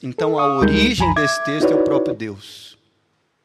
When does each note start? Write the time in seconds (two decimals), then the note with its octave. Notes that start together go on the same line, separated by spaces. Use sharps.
0.18 A4
0.37 F5 C#6 D#6
0.61 D2 G3 G#3 D#4 A#4 G6
0.98 C2 F#2 F3 G#5 A#5 B5
1.16 E5 D6 G#6
1.60 D#4 E4 F#4 B4 C#5 D5